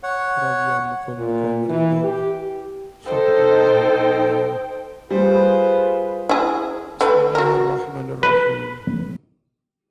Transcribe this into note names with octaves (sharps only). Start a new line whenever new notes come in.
C#5 F#5
A#2
E3
G4
D#4 A4 C5 G5
G3 F4 G#4 B4 C5
E4 G#4
A3 B4
F#4 A#4
B4